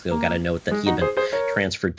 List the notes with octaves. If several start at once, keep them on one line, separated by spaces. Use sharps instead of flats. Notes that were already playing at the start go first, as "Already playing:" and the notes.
A#3
G#3
D#4 F#4
G#4 C5
G#4 C5
A#4 C#5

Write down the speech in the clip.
ago got a note that he had been transferred